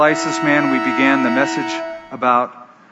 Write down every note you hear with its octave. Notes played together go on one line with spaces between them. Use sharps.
E4 E5 F#5 A#5